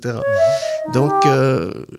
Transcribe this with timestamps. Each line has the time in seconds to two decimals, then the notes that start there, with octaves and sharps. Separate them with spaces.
0.19 C#5
0.37 E5
0.60 D#5
0.84 D#4
1.05 G4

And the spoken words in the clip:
Mm-hmm. Donc, euh,